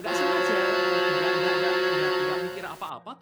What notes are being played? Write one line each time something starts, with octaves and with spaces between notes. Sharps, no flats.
F3 F#3